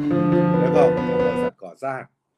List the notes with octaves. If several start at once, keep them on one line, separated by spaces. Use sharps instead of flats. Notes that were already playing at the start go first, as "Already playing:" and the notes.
Already playing: D3
F3
F3
B3
B3
B3
B3